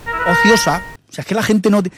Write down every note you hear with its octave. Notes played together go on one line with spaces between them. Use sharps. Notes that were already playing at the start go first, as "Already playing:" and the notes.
A#4
E4
B4
A#4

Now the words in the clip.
ociosa, o sea, es que la gente no...